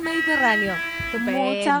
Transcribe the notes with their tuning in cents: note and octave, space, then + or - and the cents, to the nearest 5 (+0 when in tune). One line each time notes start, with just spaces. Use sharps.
E4 -35
E4 +20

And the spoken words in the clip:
Mediterráneo. Estupendo. Mucha,